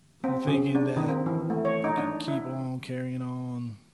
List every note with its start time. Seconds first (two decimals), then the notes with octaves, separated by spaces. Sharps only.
0.24 C4
0.47 C#3
0.75 D4
0.97 D#3
1.09 C4
1.26 E3
1.50 A3
1.65 C#5
1.84 D#4
1.97 D4
2.28 E4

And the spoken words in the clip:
who thinking that you can keep on carrying on